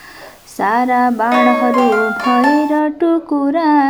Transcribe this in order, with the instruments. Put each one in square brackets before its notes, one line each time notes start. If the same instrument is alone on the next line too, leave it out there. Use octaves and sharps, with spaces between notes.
[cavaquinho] D#4 C#5
G4 C6
F5
C#5 D5
A5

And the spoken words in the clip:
सारा बाणहरू भएर टुकुरा